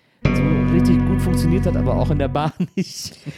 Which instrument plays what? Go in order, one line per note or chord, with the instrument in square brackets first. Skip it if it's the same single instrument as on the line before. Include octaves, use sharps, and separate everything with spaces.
[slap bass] F#1 B2 [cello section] B3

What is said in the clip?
so richtig gut funktioniert hat, aber auch in der Bar nicht.